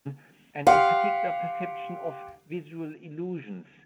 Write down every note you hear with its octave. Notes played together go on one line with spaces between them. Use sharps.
G4 F5 F#5 C6